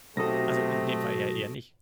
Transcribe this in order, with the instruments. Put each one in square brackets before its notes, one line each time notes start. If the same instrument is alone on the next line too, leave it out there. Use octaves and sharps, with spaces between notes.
[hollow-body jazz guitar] B1 A4 [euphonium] C3 [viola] A3 [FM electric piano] F#4 D#6 A#6